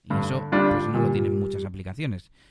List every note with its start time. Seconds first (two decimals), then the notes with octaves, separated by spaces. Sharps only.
0.10 G2 D3
0.52 G3 D4 F4
0.93 A#2 G3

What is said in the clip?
Y eso pues no lo tienen muchas aplicaciones,